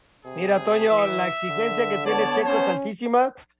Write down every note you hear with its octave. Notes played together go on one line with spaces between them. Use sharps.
C3 G#4
E3 E5
D3
B3 C#5 D5 A5
C#4 C5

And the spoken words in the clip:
Mira, Toño, la exigencia que tiene Checo es altísima.